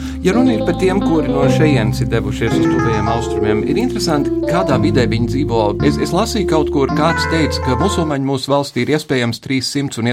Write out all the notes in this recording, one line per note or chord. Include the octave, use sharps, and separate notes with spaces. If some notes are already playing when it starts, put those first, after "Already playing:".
Already playing: D2 D3 C4
A1 A2 E3 D4
C4
C4
C4
B3
C4
D4
B3
C2 B2 C4
G#4
D2 C3 E3 F4
A4
G#4
G#4
F4
B1 B2
E4
D4
E4
G#1 G#2 E3 F4
D2 D3 F4
E2 D3 F4
B4
A4
C5
B4
C5
A4
F4
F4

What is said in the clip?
Ja runa ir par tiem, kuri no šejienes ir devušies uz tuvajiem austrumiem, ir interesanti, kādā vidē viņi dzīvo. Es, es lasīju kaut kur, kāds teica, ka musulmaņu mūsu valstī ir iespējams 300 un